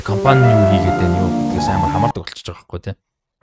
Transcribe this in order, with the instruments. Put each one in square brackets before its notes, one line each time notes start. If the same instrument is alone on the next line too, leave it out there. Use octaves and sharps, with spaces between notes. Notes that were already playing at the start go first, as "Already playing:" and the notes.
[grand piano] G3
G3 F5
G3 E5
F3
D3
F5
F3
A#3
D3
D2
G#5
D3 A5
D3
G#5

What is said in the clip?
Компани юу хийгээд байна юу гэдгээс амар хамаардаг болчихж байгаа байхгүй те.